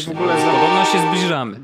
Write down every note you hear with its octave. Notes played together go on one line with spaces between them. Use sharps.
D#4 F#4 G4 A#4 A5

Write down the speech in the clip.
Ej, w ogóle za... Podobno się zbliżamy.